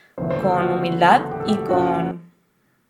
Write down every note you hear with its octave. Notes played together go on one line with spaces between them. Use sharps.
F#1 E2 D3 A3 E4 C5
C5
A4
F#4
G4
A4
G4
F#1 F#2 E3 F#4